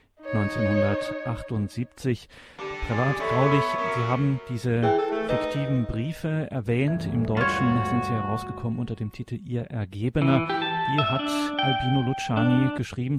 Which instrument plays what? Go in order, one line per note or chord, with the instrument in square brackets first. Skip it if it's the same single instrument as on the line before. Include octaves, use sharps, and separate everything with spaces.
[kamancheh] D#4 C#5
[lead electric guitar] D4 A4 [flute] G4
[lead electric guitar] F3 G#4 [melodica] D5
[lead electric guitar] D3 B3 [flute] A4 [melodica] C#5 E5
[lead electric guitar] B3
[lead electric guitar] F#3 C#4 [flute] A#4
[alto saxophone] E3 [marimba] G#4 G5
[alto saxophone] A4
A3
[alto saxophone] D#4 [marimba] B4
[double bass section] G1 D2 [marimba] E3
[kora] F4 C#5 [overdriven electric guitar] F#4
[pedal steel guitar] E3
G4
A5
E5
D4
G5
D4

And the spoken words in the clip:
1978. Prälat Graulich, Sie haben diese fiktiven Briefe erwähnt. Im Deutschen sind sie herausgekommen unter dem Titel Ihr Ergebener. Die hat Albino Luciani geschrieben.